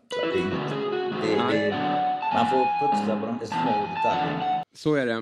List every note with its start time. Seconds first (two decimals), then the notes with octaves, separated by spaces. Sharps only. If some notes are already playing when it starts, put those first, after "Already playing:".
0.12 B4
0.23 E4
0.32 F#4
0.52 D3 A3 C#4 F#4
0.71 G#4
0.92 F#4
1.11 G#2 E3 A3 F#4
1.32 G#4
1.52 D5
1.72 F#2 D3 F#3 B3 D4 F#5
2.22 A5
2.32 F#2 E3 B3 G#5
2.92 G#2 G#3 C#4
3.51 G#2 E3 B3 A5
3.66 G#5
3.97 A5
4.11 E2 D3 A3 D4 F#5
4.42 F#5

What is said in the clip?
Så att det är inget. Det, det, man får putsa på de små detaljerna. Så är det.